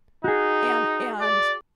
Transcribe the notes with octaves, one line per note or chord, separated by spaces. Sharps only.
D#4 F#4 G#4
D5